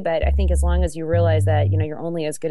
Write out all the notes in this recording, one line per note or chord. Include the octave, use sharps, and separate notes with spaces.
C#2
G2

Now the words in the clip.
But i think as long as you realize that you know you're only as good